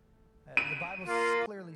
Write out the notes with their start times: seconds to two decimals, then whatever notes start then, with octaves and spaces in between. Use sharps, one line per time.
0.57 D#7
1.07 A#3 F4